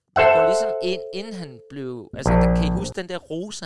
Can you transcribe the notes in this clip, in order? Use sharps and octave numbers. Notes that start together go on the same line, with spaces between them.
A4 C5 E5 F#5
A#1